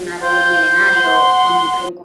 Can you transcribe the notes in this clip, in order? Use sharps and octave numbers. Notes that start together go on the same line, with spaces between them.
F4 C5 G5
F#5 C6